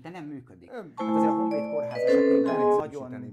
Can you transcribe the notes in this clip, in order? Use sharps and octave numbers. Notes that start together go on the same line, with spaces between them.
A3 E4 C5 G#5 A5 C#6
D5
B4 D#5
C4 C#4 A4 B4 C5
B3 G#4 D#5 G#5 C6